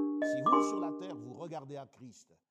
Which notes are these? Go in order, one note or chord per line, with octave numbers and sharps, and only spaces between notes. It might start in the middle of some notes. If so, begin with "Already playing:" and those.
Already playing: D4 G4 A#4
D#5
D6
D4 G4 A#4 G#5 C6